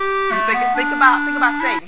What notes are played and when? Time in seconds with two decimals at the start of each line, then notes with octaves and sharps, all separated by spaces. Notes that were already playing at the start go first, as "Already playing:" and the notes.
Already playing: G4
0.31 A3
0.54 B3
0.75 D4
1.61 E4